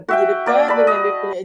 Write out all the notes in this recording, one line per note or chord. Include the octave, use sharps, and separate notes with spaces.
F#4 E5 G5
A#3 D5
D5 A5 B5
D#5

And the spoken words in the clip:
pergi dekat dengan dia punya